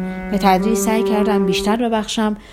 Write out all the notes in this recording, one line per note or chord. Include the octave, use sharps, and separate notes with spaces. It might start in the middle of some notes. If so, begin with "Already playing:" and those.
Already playing: F#3
G3
G3